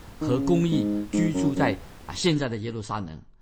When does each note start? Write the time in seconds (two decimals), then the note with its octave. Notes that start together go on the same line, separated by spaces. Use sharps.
0.21 D#3
0.29 C#3
0.71 G#2
1.13 G#2
1.34 F#2
1.56 F#2